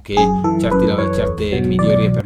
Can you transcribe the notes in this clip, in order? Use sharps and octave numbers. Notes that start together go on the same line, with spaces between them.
F#2 G#4
E3 A4
F#2 B4
E3 C#5
E2
B2 F#3
E2 D5